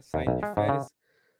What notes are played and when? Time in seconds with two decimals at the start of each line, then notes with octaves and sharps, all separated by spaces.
0.14 D#2
0.27 B1
0.43 G#3
0.57 G#2
0.69 C#3